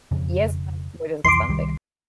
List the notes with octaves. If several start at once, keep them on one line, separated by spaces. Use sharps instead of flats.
E1 F2 C#3
C2 F2 E3 C6 D6
C2 D#3 G3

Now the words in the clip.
Y es Total. muy desgastante.